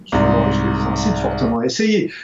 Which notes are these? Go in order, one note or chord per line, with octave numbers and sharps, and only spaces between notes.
C2 G#2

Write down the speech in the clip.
Je, leur, je les incite fortement à essayer.